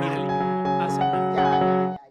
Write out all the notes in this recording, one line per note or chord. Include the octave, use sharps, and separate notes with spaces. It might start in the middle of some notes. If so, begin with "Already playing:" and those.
Already playing: C#3
F#3
G#5
F#3
C#3 G#5
C#3
F#5
F#3
C#3 F#5
G#5
F#5
F#3